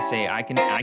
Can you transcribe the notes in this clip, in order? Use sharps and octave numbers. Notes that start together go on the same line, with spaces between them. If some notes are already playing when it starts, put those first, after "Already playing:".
Already playing: G3 C#4 E4
F3 C4 F4 A#4